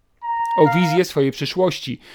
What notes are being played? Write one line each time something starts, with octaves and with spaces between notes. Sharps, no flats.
A#5
F5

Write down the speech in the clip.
O wizję swojej przyszłości.